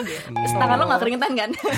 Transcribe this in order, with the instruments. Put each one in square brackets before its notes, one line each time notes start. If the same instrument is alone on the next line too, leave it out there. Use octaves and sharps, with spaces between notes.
[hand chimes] G#5